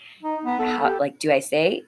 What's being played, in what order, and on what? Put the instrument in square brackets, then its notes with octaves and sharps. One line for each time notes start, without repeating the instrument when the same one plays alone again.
[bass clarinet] D#4
B3
A4
G4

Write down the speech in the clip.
how like do I say?